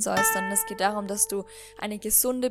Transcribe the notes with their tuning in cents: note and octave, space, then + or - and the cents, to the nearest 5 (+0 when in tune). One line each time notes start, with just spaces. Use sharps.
A4 +20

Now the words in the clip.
sollst, sondern es geht darum, dass du eine gesunde